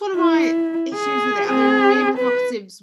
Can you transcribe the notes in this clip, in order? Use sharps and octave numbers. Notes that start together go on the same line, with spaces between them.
E4
G#4
C4 G#4
B4